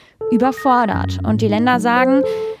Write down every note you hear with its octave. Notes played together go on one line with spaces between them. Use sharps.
A4
D#6
A#6
F#2
A2
D#4
F#3
C5
A4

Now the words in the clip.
überfordert. Und die Länder sagen,